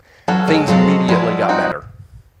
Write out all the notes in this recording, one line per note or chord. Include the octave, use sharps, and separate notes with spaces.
E3 F#3 C#4 F#4 A4
F#3 G#3
F#3 G#3 C4 F4 A4
F3 G3 G#3 B3 E4
C4 D#4 F#4